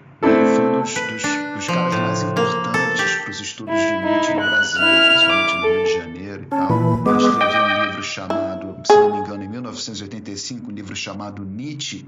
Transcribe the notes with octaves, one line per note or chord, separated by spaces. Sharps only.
A3 C4 D4 E4 A4
B4
D4
F3
A2
A#3
A4
G4
E4
D#4 E4
F#6
E4 F6
D6
A4
C#4 A5
A#2 E3 B5
G#3 B3 D6
D#5 G5
E4
G#4